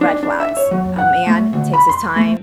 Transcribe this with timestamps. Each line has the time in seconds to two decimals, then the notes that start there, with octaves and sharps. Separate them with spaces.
0.01 D4
0.23 D4
0.40 E5
0.57 C#5
0.71 F#3
0.98 F#5
1.27 A3
1.53 D2
1.74 B5
1.89 C6
2.16 A3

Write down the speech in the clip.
red flags a man takes his time